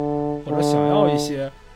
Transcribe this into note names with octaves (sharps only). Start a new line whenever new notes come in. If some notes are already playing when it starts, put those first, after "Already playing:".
Already playing: D3
D3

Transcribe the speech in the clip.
或者想要一些，